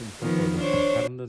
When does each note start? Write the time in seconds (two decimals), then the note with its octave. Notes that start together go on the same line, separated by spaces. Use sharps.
0.21 D#3 F3 B3
0.58 D4 C5 C#5